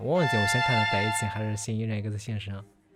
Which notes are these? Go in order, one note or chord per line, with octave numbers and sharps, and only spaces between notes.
F5 A5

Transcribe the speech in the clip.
我忘记我先看的白夜行还是新一人 X 现身啊？